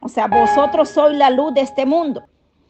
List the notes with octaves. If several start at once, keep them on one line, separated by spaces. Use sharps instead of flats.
G#5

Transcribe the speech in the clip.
O sea, vosotros sois la luz de este mundo.